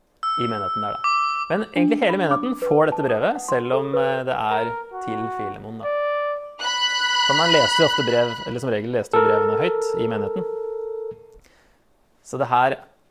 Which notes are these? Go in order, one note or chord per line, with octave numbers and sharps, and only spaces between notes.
E6
D6
D4
B5
D6
B4
A5
D#6
F#5
C6
A4
B4
A#4
F#4
D5
B5 F#6
A4 A#4